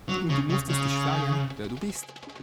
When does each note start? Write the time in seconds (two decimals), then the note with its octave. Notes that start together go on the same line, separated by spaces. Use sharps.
0.09 F#3
0.30 C#3
0.50 C#3
0.69 C#3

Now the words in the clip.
und du musstest dich fragen, wer du bist